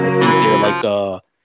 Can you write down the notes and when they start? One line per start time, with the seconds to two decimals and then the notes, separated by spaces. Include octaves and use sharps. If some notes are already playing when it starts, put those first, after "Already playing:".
Already playing: C#3 F#3 A#3
0.21 E3
0.63 F3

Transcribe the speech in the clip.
I think they're like uh